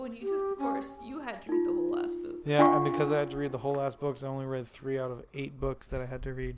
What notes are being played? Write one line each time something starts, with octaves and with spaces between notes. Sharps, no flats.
G4
C#4
D#4 F4
D4 F4 F5 F#5 C#6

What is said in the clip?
when you took the course, you had to read the whole last book. yeah, and because I had to read the whole last books, I only read three out of eight books that I had to read.